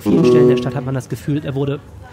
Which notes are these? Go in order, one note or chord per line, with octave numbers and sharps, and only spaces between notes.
G#2
F2
E3
B2